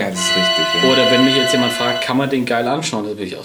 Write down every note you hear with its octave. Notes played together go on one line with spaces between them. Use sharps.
F4 E5 F#6 B6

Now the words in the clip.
Ja, das ist richtig, ja. Oder wenn mich jetzt jemand fragt, kann man den geil anschauen, dann würde ich auch